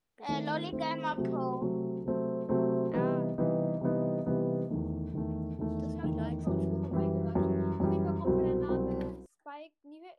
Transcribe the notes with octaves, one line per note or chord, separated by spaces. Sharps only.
D#3 A3 C4 E4
D#3 A3 C4 E4
C3 F#3 A3 C4
C3 F#3 A3 C4
C3 F#3 A3 C4
C3 F#3 A3 C4
C3 E3 G3 B3 D#4
C3 E3 G3 B3 D#4
C3 E3 G3 B3 D#4
C3 E3 G3 B3 D#4
E2 D#3 A3
E2 D#3 A3
E2 D#3 A3
E2 D#3 A3
F#2 E3 G3
F#2 E3 G3
F#2 E3 G3
F#2 E3 G3
C2 B2 F#3 C4
C2 B2 F#3 C4